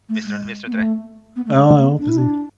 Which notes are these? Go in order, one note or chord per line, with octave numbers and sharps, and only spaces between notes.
A3
G#3
B3
A3
B3
A3
G#3
A3
A3
B3
D4
E4
D4